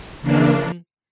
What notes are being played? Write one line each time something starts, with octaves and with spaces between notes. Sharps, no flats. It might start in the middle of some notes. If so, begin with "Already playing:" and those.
C#3 E3 A#3 D4